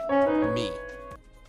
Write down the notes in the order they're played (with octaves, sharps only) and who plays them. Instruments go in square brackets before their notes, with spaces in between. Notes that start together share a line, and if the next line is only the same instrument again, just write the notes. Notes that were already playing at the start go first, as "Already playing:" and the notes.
Already playing: [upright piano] E5
[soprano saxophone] C#4 [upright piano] C#5
[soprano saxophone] D#4 [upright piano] B4
[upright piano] C#5